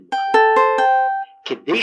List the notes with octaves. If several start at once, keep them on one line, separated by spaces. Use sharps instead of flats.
G5
A4
C5
G5